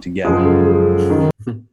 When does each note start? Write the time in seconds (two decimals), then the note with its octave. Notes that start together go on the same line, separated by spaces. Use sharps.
0.24 F#2 C#3 F3 G#3 G#4
0.45 A4
0.67 G#4
1.10 D#3 G#3